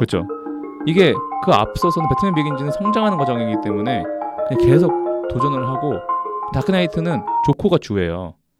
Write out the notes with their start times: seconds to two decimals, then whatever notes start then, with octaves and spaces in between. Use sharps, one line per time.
0.12 D4
0.29 A#4
0.46 D4
0.63 G4
0.80 D4
0.97 A#4
1.15 C6
1.32 G5
1.48 G#4
1.65 C5
1.82 C6
2.00 G5
2.17 C6
2.34 G#5
2.51 C5
2.68 D#5
2.85 C6
3.02 G#5
3.19 F5
3.35 D5
3.54 D#4
3.70 G#4
3.87 F5
4.04 D5
4.21 G#5
4.38 D#5
4.55 F4
4.72 C5
4.89 G#5
5.06 D#5
5.24 C5
5.40 C6
5.57 C5
5.75 F5
5.91 C5
6.09 C6
6.25 G#4
6.43 G#5
6.60 G#4
6.77 D#5
6.94 G#4
7.11 G#5
7.27 A#5